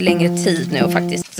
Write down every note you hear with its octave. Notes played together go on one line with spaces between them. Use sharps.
F3
F3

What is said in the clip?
längre tid nu och faktiskt